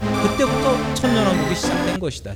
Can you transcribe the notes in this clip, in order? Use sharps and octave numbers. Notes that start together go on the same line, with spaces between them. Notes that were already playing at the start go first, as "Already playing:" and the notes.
Already playing: A2 G#3 C4
D6
D3 A3 C4
C3 G#3 C4 A6
B6
C3 F3 B3 D4 G#6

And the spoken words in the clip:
그때부터 천년왕국이 시작된 것이다.